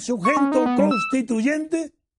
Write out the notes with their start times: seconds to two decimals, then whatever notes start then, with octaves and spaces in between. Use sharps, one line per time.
0.25 C#6
0.37 C#4
0.52 D#4
0.66 B3
0.78 G3
0.91 E6